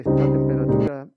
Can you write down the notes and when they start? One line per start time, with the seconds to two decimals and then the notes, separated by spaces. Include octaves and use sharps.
0.06 C#2 C#3 G3 C4 D#4
0.68 A#2 G#3 C4 D#4 G4